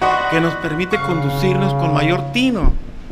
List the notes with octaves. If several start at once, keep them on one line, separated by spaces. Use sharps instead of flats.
F#4 B4 D5 D#5 F#5 C6
C#3 F5 C#6